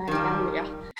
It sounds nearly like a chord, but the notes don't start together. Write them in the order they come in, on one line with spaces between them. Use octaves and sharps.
D#3 G3 F3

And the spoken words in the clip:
näin kävi ja